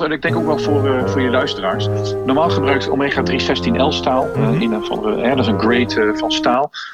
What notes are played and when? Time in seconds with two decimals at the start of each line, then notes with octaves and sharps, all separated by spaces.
0.28 A#2 G#4
0.64 G#2
0.99 G2 A#4
1.36 G#4
1.72 G#2 G4
2.44 G2
3.12 D#4
3.16 F2 F4
3.52 F2
4.10 C5
4.22 A#4
4.35 G#4
4.47 G4
4.60 F4
4.96 G4
5.27 G#4
5.32 G2 A#4
5.50 G#4
5.68 G4
5.86 D#4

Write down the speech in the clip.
En ik denk ook wel voor, eh, voor je luisteraars. Normaal gebruikt Omega 316L staal. Mhm. in van hè, dat is een grade van staal.